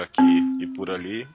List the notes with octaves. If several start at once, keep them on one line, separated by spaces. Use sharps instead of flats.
C4